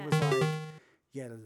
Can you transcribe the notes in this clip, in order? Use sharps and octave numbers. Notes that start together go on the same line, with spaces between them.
D#3
D3
G4
D#3